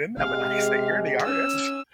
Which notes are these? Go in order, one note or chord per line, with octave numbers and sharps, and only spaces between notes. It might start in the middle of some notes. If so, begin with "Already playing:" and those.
F1 C3 G#3 F5
C#4 E6